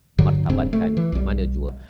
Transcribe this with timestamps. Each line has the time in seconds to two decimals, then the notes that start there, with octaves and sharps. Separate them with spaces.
0.18 G2 D3 F#3
0.49 D#1 G2 C#3 C4
0.73 A3
0.97 E3
1.12 B1 G3